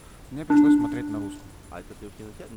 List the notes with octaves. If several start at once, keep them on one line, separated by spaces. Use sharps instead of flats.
D4